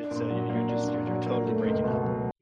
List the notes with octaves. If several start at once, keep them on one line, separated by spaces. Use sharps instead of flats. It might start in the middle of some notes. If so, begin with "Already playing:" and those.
Already playing: D4
A#2
F#3
A#3
D4
A#2
F#3
A#3
A3
C#2
B2
F#3